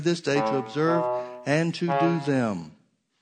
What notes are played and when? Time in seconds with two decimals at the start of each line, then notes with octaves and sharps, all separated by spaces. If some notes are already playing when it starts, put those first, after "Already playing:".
0.35 A2
0.86 B2
1.88 C#3